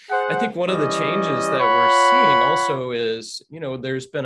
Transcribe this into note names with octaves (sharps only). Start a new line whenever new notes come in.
G#4 C5 F#5
E3 G3 C#4 D#5
F4 C#5 F#5 B5